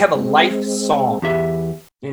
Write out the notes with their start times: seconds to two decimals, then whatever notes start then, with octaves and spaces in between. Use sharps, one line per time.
0.16 G#3 C4
1.22 E2 G4 E5